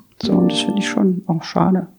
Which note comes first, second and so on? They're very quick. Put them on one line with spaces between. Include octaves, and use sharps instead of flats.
A#3 G4 D5 D4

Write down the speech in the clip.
So, und das finde ich schon auch schade.